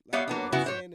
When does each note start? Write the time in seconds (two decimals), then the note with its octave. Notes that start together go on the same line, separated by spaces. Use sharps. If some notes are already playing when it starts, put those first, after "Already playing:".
0.13 G3 B3 C#5 E5 F5
0.28 A#3 B3 D4
0.52 C#3 B3 E4 F#4
0.66 C5 C#5